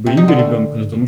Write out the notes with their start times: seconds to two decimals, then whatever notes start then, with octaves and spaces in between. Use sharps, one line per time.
0.06 C3
0.17 D#4
0.28 D3
0.39 A3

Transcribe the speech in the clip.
бы имя ребенку, Мгм. потому